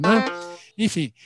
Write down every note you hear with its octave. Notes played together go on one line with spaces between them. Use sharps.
A3
C4
F3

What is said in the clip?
Né? Enfim,